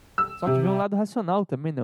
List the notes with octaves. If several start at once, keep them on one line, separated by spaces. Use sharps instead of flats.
E6
C3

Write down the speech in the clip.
Só que vem um lado racional também, né?